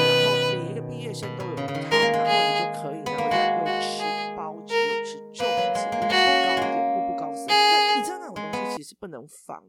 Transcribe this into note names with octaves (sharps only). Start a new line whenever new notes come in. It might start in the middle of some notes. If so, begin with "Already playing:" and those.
Already playing: B2 D#3 B3 C#4 B4
B2
B2
C#3
C#3
D#3
G#3 A#4
A#3
G#3
G#4
B3
A#3
G#3 F#4
F#4
G#4
A#4
A#3 B4
F#3
G#3
A#3
G#3
A#3 F#4
C#4
G#3 A#3
G#4
G#3
B3